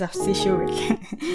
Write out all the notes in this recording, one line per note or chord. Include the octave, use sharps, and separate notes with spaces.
F#4
D#2 D#3 A#3 G#4
G#4
F#4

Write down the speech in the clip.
авсан шүү гэл